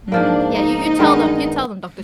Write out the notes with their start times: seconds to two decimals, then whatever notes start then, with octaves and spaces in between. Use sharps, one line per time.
0.12 G#2 F3 A#3 D4
0.56 D#4
0.99 G2 D#3 G#3 B3